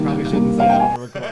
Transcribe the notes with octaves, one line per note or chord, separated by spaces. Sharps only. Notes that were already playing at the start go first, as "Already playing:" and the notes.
Already playing: D#3 G3 A#3
G3 A#3
F5
G5
G#5